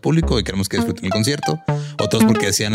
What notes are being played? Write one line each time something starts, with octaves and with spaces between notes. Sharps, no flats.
C#2
A#3
E5
G5
D3
D#5
A3
G#4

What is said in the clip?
público y queremos que disfruten el concierto. Otros porque decían,